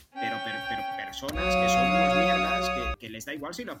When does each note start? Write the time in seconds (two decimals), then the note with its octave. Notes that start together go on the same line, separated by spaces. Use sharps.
0.15 C#4 G5
1.35 B1 F#3 C#5 F5 D#6